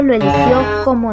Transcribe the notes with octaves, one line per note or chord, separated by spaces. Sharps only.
C#3
C#3
D#3
G#3